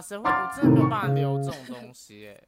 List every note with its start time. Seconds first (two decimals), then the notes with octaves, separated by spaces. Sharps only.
0.24 F5 F#5 C6 D6 F6 A6
0.62 A2 C3 D#3
0.81 C#6
1.02 C#3